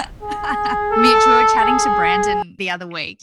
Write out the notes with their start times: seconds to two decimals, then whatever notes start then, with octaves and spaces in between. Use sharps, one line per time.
0.23 G#4
0.92 A4
1.61 G#4